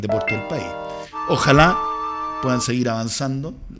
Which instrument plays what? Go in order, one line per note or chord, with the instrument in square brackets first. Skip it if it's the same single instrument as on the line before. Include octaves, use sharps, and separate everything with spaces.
[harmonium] G3 F#4 A4 [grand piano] E5
[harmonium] D#3 G3 F5 [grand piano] C7 E7
[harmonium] D#4 A4 A5 [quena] D6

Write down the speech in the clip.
deporte del país. Ojalá puedan seguir avanzando,